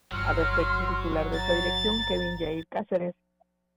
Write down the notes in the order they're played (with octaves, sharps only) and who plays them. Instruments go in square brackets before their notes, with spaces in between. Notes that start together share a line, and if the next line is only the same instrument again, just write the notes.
[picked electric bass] G1 [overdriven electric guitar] F#3 [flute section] C6 F6
[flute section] A#5 [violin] A6